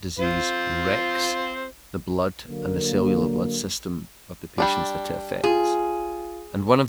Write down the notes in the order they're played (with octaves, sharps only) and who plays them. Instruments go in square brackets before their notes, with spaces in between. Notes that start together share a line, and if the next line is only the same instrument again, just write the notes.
[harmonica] C4 F4 C5
[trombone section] D3 F#3 A#3
[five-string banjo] G3 D4 D5
[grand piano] F4 [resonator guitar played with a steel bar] G#4